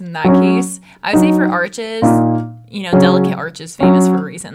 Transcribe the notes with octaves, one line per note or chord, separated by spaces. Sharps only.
F#3 C#4
F#3 D#4
A#2 A#3 D#4
C#3 F#3 C#4
F#3 C#4